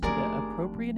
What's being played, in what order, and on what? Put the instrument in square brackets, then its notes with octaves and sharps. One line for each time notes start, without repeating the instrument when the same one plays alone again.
[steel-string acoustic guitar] D#2 D4 [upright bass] A3 C4 [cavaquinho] G#4 A#4 D5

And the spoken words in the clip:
to the appropriate